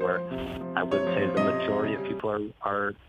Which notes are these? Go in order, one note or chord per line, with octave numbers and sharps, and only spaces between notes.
F3 C5
F3
C3
C3
F3
C3
C3 C#5
F3
F3
C3 D#5
C3
C3
C#3
G3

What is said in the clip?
where I wouldn't say the majority of people are, are